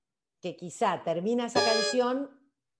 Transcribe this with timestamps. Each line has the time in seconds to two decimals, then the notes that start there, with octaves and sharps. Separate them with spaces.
1.56 G#4 D5 G#5